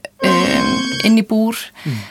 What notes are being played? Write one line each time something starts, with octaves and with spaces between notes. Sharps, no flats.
A#3 C4 C5 C#6 G6 G#6